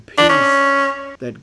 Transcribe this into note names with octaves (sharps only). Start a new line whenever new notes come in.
D4
C#4